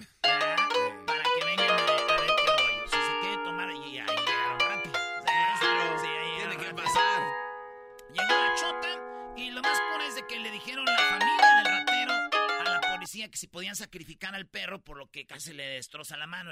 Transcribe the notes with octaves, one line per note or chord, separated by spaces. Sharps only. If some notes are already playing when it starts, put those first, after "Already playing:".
D4 G#4 F5
D#5
D5
A#4
B4
A#4
B4
D5
A#3 F4 G#4 D5
D#5
D5
D#5
D5
D#5
D5
D#5
D5
D#5
D5
D4 G#4 A#4
D#5
D5
B3 F4 G#4 B4
D5
F5
A#5
A#3 F4 G#4
B5
B3 F4 G#4 A#5
F#5
B3 F4 G#4 G#5
B3 F4 G#4 G#5
F5
D4 G#4 F#5
A#5
F#5
G#5
F#5
F#5
F5
D4 G#4 D#5
F5
F5
F#5